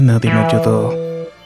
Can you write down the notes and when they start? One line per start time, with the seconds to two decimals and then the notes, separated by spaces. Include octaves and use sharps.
0.27 E3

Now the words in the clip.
nadie me ayudó.